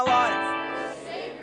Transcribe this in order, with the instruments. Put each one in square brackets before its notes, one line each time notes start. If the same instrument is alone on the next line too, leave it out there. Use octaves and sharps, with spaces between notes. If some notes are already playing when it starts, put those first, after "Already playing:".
[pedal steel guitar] C#4 E4 G4 A4 D5